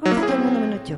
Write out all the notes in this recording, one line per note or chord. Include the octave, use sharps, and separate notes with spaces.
F#3
A#3
E4
G#4
C4